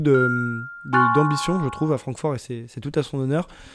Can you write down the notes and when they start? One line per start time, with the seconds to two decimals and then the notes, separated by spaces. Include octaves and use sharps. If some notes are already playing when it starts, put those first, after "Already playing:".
0.14 F6
0.93 G#5 C6 C#6 F6 F#6 A6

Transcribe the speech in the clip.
de d'ambition, je trouve, à Francfort, et c'est tout à son honneur.